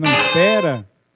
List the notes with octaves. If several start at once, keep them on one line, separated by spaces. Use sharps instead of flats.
D4
G#4
C5